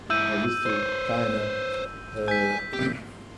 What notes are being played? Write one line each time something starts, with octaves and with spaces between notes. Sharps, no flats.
G#2 E4 E6 G6 D#7
C5 C#5
G#5 G6 B6
G4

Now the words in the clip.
Da wirst du keine äh,